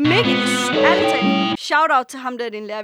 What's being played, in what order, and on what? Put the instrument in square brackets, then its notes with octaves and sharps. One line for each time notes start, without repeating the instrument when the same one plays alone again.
[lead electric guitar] B2
[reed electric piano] G#3 C4 F4 [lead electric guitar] B3
[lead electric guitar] G3 B4 [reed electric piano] D#4 A4 C#5
[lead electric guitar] E4 G5
[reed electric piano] G3 A3 C#4